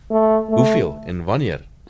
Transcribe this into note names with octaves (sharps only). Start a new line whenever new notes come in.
A3
A3